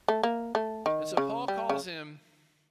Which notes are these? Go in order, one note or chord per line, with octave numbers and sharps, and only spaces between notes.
A3
A#3
A3
D#3
C#3
G3
C#3